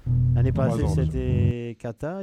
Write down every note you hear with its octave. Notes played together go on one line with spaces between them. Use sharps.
F1 B2
A#2 D#3 E3 A3
D#2 D#3
B1
D2 G2 C#3 D4